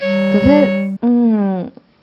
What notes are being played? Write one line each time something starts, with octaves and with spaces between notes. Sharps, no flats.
G3 C#5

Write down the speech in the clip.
Entonces, mm,